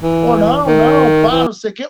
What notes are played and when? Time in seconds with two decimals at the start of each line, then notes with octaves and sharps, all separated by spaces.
0.03 E3
0.67 D#3
1.31 E3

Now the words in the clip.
ou oh, não, não, pá, não sei o quê.